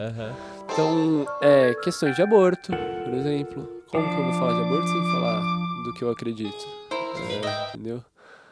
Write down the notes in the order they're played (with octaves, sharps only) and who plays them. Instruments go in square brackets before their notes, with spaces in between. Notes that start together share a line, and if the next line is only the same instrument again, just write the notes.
[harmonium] G3 E4
[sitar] C4 [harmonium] D#4 G#4 [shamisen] A4 C5 [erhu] A5
[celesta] D5 C#6 F6
D4 A#4 B4 D5 C#6 A6
A4 G#6
E6 F6
F#5 G5 G6 A6 D7
[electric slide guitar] F4 A4 A#4 F#5
[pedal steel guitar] F3 D4 [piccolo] D6
[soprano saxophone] G#4
[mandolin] E4 [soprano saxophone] A#4 [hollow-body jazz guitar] C5
[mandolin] F5
[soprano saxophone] B4
[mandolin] D#5 G5 [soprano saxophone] E5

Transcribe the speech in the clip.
Aham. Então, é, questões de aborto, por exemplo. Como que eu vou falar de aborto sem falar do que eu acredito? É, entendeu?